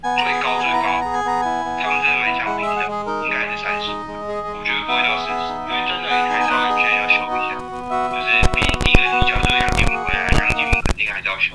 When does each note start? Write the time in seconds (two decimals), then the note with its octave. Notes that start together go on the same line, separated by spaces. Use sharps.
0.04 B3 G#5
0.18 A#5
0.25 G#4
0.32 G#5
0.45 B3 A#5
0.59 G#5
0.65 E4
0.73 A#5
0.84 B3 G#5
1.01 G#4 A#5
1.14 G#5
1.25 B3 A#5
1.41 E4 G#5
1.65 B3
1.86 G#4
2.06 B3
2.26 E4
2.46 G#3 F#5
2.62 G#4 E5
2.76 F#5
2.87 G#3 G#4
3.06 D#4 A#4
3.27 G#3
3.47 G#4
3.68 G#3 D#5
3.87 D#4
4.07 G#3
4.28 G#4
4.47 G#3
4.68 D#4
4.88 B3 E5
5.08 G#4
5.28 B3
5.49 D#4
5.70 B3
5.89 G#4
6.09 B3 F#5
6.29 D#4 G#5
6.40 G#5
6.49 B3 F#5
6.69 G#4 D#5
6.91 B3
7.10 D#4
7.31 F#4
7.51 B3
7.71 B3
7.90 F#4 E5
8.11 F#4
8.32 B3
8.51 B3
8.72 F#4
8.92 F#4
9.05 G#5
9.12 B3 F#5
9.32 B3
9.53 F#4
9.72 A#3
9.93 G#4
10.13 A#3
10.33 D#4
10.54 A#3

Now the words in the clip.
最高最高，他们真的蛮想拼的，应该还是三十五。我觉得不会到四十，因为真的还是要有些人要修一下。就是第第一个，你假如说杨金敏回来，杨金敏肯定还是要修。